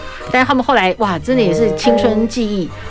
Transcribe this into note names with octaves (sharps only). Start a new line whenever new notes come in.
D#3
G#3 B4 D5 G#5